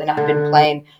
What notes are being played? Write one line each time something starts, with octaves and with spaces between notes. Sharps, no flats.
D3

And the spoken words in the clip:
And I've been playing